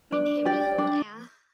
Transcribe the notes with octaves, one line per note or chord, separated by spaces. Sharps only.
D4
G4 D5 G5
D4